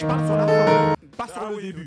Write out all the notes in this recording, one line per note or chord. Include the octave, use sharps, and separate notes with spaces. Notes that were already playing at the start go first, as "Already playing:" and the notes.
Already playing: D#3 A#3
D#3
G#3
G#3 A4
D#3 A#4